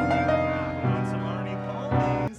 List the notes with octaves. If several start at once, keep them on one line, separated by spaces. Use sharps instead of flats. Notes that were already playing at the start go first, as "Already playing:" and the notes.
Already playing: F2 C3 D#3 B3 D4 F5
F5
D#5
B2 G3 D4
C2 B2 B3 D4